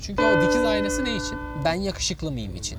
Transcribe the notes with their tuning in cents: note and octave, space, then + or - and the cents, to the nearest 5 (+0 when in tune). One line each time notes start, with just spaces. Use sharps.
D4 +5 B4 +35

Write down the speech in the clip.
Çünkü o dikiz aynası ne için? Ben yakışıklı mıyım için.